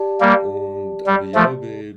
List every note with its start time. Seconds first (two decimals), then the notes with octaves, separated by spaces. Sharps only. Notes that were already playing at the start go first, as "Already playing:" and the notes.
Already playing: G4 D5 A5
0.20 G3 A#3
1.06 G3
1.35 F3 A3